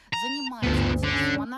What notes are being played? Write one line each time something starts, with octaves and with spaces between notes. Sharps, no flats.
A#5
G1 D2 F3 B3
D3 C#4